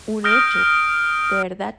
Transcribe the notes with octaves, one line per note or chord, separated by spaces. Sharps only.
D#6 F6 G6 A#6 D7